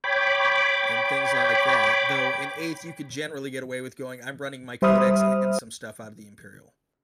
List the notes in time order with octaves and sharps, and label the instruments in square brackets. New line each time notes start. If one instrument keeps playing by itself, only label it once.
[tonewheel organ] C#5 G5 B5 D6
[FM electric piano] G3 C5 E5 B5 D#6 F6